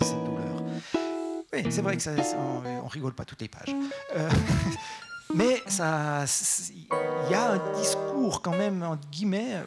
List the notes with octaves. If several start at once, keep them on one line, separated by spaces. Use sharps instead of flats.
E3 A#3 B3 C#4 D#4 B4
E4 F#4 G#4 E5
B2 E3 A#3
D#4 F4 F#4 A4 D5 F5
B3
C#4
C#5
A3
E4
A5
F6
D#4
E6
G3
F6
D#3 B3 C#5 B5 C#6
G3
C#5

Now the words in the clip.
à cette douleur. Oui, c'est vrai que ça, on, rigole pas toutes les pages. Euh, mais il y a un discours quand même, entre guillemets.